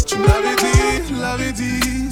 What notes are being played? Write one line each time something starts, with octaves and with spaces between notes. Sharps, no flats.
G4
G#4
G#4
G4
F4
G#4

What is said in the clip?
Tu me l'avais dit, l'avais dit.